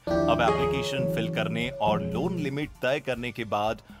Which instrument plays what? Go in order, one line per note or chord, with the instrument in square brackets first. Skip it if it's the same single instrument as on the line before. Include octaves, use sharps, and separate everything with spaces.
[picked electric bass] D#2 F3 [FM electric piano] D4 E4 G4
[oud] D#4 G#4 [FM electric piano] C#5
[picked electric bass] C#3 E3 F#3
E1 F3 G#3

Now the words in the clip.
अब एप्लीकेशन फिल करने और लोन लिमिट तय करने के बाद